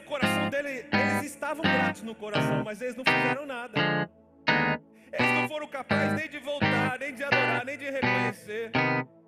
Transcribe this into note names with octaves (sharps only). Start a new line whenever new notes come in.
G#2 F3 C4 F4
G#2 G3 B3
G2 F3 C4 D#4 G4
D2 C3 D#3
C3 D#3 B3 D#4 G4
D3 F3 G#3
D#2 D3 G#3 B3 D#4
B2 B3 D4 G4
G#2 D#3 G3
G#2 D#3 G3 C4 G4
B2 B3 D4 G4
B2 G3 B3
C3 D#3 B3